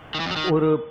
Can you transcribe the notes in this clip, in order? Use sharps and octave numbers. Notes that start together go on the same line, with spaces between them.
D#3
E3
F2
F#3
D#3